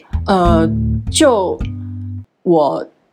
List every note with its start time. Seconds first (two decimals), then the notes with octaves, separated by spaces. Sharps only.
0.13 E2
0.45 D2 A2
1.07 F2
1.60 G2 B3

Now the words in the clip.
呃，就我。